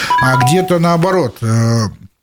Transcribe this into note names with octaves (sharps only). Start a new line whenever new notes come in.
B5
G#6
F6
B5
F#5